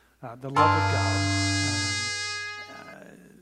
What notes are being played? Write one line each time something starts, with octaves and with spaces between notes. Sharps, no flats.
G2 G#4 A#4 D5 G#5 A5 C6 E6